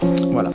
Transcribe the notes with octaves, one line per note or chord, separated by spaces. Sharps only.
F3 C#4